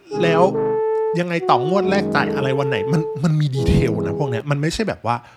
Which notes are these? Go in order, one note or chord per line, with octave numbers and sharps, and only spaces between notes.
C3 D#3 G#3 G#4
A4
F#4
F#2 D#3 G#3
A4
E2 C3 E3 G#3 G#4
G#4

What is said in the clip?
แล้ว ยังไงต่องวดแรกจ่ายอะไรวันไหน มันมันมี detail นะพวกเนี้ยมันไม่ใช่แบบว่า